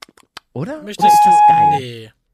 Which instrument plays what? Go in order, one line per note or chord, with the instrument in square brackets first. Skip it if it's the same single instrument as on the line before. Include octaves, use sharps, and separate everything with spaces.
[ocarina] G#5